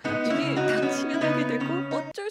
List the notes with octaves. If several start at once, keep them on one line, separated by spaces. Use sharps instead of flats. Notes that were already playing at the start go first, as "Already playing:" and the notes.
G#3 B3 D#4
C#4 E4
C#3
D#4 F#4
D#4
B3 C#4
E4
C#3 B3 D#4
C#3 C#4
D#4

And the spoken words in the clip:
닥치면 이게 닥치면 하게 되고 어쩔